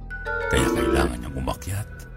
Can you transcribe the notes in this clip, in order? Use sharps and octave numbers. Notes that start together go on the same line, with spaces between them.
F#6
A4 A#4 D5 A5 F6 F#6
A4 C#5 A#5 F6
B3 C#4 D4 E4 F4 A#4
E4 F4 G4 A4 D5
F3 G#6